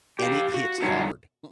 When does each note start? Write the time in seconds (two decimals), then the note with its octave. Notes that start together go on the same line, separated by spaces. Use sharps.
0.19 G4 F5
0.54 F#4
0.82 D3 G3 D#4 F4 C#5 F#5